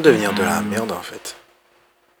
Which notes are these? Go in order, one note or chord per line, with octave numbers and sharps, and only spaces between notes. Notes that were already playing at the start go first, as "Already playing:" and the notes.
F2
G2
G#2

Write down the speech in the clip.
devenir de la merde, en fait.